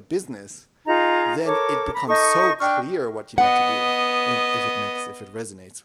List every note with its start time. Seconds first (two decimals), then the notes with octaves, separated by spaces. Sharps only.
0.86 D#4 F4 G#4 A#5
1.45 A4 A#4 C#5 D6
1.94 A#5 B5
2.08 D#4 A4 C#6 D#6
2.60 D4 G5 C#6 F6
3.38 B3 D#5 F#5